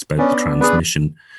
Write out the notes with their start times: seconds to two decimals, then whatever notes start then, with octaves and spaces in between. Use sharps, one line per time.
0.18 B3 C#4 D4
0.60 B3 D4 G#4 B4